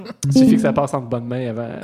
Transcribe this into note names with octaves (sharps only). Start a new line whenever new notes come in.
C#3
C4
A3